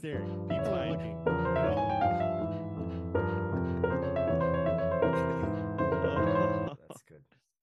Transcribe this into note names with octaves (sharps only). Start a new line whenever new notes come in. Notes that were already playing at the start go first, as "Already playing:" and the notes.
G2 F3
E2 C#3 E3 E5
C#5
E5
E2 E3
E2 C#3 F3 A#4
C5
E5
G#2 E3 C#5
G#5
G5
G2 F3 F5
E5
G#2 E3
F2 E3
G2 F3 A#4
F2 C3 F3
A#4
F2 C#3 F3 C5
C#5
E5
E2 C3 E3 C#5
C5
C#5
F2 E3 E5
C#5
C5
E2 C3 E3 A#4
C5
G#2 E3
F2 C#3 E3 C5
A#4
A#4
G#2 E3 C5
C#5
C5